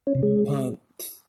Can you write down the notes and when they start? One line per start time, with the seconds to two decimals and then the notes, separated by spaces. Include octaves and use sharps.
0.07 C#4
0.15 C3
0.23 G#3